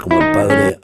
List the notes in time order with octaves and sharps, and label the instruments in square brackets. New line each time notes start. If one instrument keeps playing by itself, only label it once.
[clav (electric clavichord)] E4
[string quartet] F#2 D#3 F#3 [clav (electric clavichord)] D#4
[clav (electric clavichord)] C#4